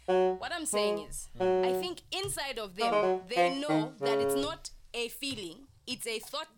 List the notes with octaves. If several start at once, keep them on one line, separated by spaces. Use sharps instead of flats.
F#3
G#3
F#3
A#3
G#3
F#3
F3
D#3
C#3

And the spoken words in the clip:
What I'm saying is, I think inside of them, they know that it's not a feeling, it's a thought